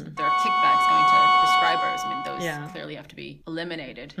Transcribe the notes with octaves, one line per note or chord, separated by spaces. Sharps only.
F#5 C#6